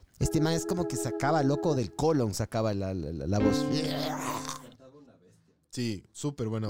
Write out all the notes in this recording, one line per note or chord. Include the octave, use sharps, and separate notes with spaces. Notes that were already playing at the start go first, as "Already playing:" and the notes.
E4 G#4
D3 C4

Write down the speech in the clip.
Este man es como que sacaba loco del colon, sacaba la, la- la- la voz. Sí, súper buena.